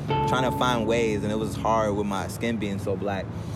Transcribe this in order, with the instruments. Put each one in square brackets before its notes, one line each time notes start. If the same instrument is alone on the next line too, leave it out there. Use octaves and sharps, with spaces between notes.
[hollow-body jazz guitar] C#2 A4